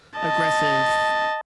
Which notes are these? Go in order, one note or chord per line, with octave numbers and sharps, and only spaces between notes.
D#5 A5